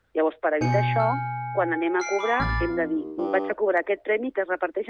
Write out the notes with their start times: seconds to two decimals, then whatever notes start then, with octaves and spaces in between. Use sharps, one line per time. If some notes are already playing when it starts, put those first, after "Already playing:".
0.61 B2 G#5 G6 C#7
1.00 F6
2.00 F6 C7 D7
2.19 B5 D6
2.40 A1 F6 A6
2.69 F2
2.93 D#2
3.18 G2